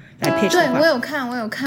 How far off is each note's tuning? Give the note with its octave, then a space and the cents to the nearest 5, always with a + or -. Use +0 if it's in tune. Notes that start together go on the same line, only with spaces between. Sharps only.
C#4 +0 E4 +0 G#5 +5